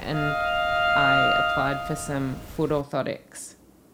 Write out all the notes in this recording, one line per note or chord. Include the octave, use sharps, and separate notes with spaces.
D#5 F5